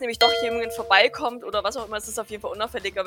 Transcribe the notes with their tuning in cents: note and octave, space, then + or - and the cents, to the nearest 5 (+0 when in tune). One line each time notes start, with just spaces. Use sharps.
A#4 +0 E5 +45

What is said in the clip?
nämlich doch jemand vorbeikommt oder was auch immer, ist es auf jeden Fall unauffälliger,